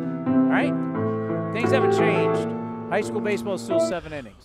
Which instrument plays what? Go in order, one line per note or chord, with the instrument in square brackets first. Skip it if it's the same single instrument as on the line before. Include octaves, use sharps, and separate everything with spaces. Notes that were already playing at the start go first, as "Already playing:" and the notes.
Already playing: [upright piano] C3 E3 B3
C3 C4
E3
A2
E3
A2 F#4
G4
E3 G#4
A4
A#2
A#2
A#2 E4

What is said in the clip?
All right? Things haven't changed. High school baseball is still seven innings.